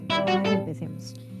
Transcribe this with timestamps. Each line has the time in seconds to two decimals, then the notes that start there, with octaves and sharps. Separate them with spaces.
0.10 G3 E4
0.28 F#4
0.46 A4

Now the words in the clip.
Entonces empecemos.